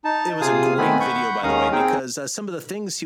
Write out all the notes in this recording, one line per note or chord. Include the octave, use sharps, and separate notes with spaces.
D#4 A5
C3 F4 G#4 F5 G#5 D#6
D#3 A3 B3 C4 G#5 B5
F#5 B5 C#6 G6
D#2 D#3 C#4 F5 A#5 D#6
C4 D#4 G#4 G5